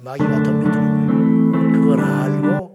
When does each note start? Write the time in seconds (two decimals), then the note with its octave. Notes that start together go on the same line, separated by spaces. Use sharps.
0.20 F#2 D3 A3 D4
0.64 F#2 D3 A3 D4
1.08 E3 A3 C4
1.53 E3 A3 C4
1.97 D3 G3 D4
2.43 D3 G3 D4